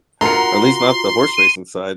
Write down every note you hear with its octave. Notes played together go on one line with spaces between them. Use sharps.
F4 F#4 A#4 A#5 C6 C#7
D#7